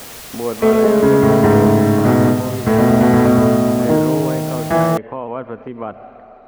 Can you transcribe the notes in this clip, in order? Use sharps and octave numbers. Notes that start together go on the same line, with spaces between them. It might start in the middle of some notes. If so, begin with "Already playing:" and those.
A3
A3
G#3
C#3
A2
G#2
A2
B2
A2
B2
A2
B2
A2
B2
A2
D#3
E3